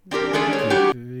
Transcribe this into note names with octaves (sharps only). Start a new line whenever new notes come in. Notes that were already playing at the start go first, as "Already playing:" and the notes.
C4 D4 G4 A#4
G#3 A3 C#4 D4 G#4
C#5
G3 D4 F#4 G4